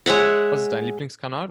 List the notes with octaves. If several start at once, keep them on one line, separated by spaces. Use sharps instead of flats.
G#3 C#5 E5 F#5